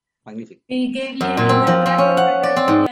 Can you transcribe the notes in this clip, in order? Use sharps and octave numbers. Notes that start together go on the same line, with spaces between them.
F#2
A#2
C4
F3
C4
C#4
F#5
D5
C4
G#2